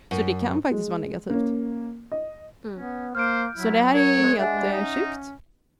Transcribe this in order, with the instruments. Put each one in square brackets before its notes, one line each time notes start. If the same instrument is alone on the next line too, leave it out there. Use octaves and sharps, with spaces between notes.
[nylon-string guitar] F#2
[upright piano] G#3
A#3 C#4
D#5
[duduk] B3 [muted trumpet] C#4
[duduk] A#3 [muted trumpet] C5 [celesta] F6 G6 D7
[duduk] F#3 [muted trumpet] E4
[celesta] A#4 [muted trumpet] C#5
[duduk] G#3 [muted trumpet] D4 [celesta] E5 F#5 G#5
[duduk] C#4 [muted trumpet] D#4